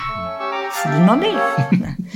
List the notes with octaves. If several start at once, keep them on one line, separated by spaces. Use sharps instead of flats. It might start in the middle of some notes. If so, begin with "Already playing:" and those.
Already playing: C#6 E6
A3
C#4
G4 C#6 E6
G4 A#5 D6
G5 A#5
G4 F5 A5
G4 E5 G5
G4
C#4
A#3 A4 C#5
A#3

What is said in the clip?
il faut lui demander.